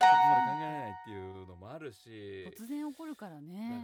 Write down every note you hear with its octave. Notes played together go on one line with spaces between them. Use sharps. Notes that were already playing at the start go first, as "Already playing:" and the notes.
F#5 A#5